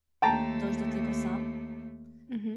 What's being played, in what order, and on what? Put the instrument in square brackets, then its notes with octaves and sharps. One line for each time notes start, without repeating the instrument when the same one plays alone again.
[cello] D#2 A3 [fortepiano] G5 A5 A#5